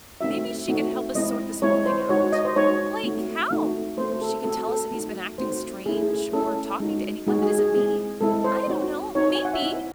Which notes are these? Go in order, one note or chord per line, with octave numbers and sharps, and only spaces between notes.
A3 C4 D#4 F#4 E5
A3 C4 D#4 F#4
G#3 C4 E4 D#5
G#3 C4 E4 C#5
C5
G#3 D#4 F#4 C#5
D#5
C5
G#3 D#4 F#4 C#5
A3 C4 D#4 F#4
A3 C4 D#4 F#4
A3 C4 F#4 C5
A4
A3 C4 F#4 A4
A4
A3 C4 D#4 F#4
A3 C4 D#4 F#4 C5
A3 C#4 E4 G#4
G#4
A3 C#4 E4 A4
G#3 D#4 F#4
G#3 D#4 F#4 G#4
G#4
G#4
G#3 C4 E4 G#4
G#3 C4 E4 A4
C5
C4 D#4 F#4 C#5
C4 D#4 F#4 C#5
G#5
F#5
E5
C4 E4 D#5